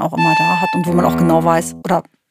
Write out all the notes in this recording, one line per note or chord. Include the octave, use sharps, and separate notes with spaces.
A5
E2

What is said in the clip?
auch immer da hat und wo man auch genau weiß, oder